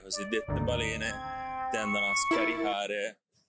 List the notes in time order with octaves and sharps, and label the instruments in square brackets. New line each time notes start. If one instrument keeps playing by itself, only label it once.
[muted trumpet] D5
[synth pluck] G#1 D2 [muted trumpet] D#4
[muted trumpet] C4 [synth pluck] G#6
[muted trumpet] C#6
[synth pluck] E4 A#4 A6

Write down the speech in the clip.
cosiddette balene, tendono a scaricare